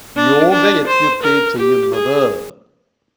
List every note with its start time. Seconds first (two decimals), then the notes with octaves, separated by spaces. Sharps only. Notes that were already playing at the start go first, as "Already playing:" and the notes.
0.16 D4
0.52 D4
0.87 C5
1.23 A#4
1.58 G4
1.94 G#4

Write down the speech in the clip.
യോഗയജ്ഞത്തെ ചെയ്യുന്നത്.